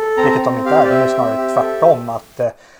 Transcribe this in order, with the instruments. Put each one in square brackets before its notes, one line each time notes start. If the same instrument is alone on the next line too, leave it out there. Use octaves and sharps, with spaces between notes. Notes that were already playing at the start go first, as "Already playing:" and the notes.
Already playing: [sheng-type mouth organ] A4
C4 A#5
C4
G4 F5
D5
C4 E5
C4
G4
A4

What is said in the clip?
Vilket de inte är, de är snarare tvärtom att eh,